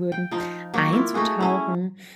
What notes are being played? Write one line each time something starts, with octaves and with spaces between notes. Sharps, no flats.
G5
F3 D#4
F#3 A#3 F#4
E4 F4
A3 D#4 F#4 G#4
C#4 E4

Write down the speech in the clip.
würden, einzutauchen,